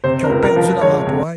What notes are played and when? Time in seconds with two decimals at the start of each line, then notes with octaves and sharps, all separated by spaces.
0.04 C3 C5
0.24 A#4
0.29 C#2
0.43 A#4
0.56 F3
0.81 G#3 C#5
1.07 C3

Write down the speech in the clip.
ont perdu leur emploi.